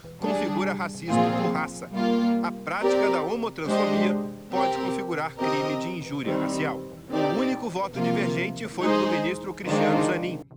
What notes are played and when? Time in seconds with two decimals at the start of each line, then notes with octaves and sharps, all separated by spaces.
0.22 G3 D4 G#4
1.08 A#2 F3 C4 F4 G#4
1.95 G3 A#3 F4
2.81 C4 G4 A#4 D5
3.67 G#3 D4 G4 C5 D#5
4.52 C4 G4 A#4
5.38 C4 G4 A#4 D#5
6.24 D#3 G3 C4
7.09 C4 D#4 G4 D5
7.95 C3 F3 A#3 F4
8.81 G#3 D#4 G#4 C5 D#5
9.67 D#3 G#3 D4 F4 C5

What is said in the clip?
configura racismo por raça. A prática da homotransfobia pode configurar crime de injúria racial. O único voto divergente foi o do ministro Cristiano Zanin.